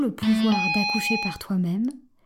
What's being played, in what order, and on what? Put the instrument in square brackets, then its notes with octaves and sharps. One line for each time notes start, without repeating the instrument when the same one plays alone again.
[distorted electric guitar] A3
G#5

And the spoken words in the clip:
le pouvoir d'accoucher par toi-même,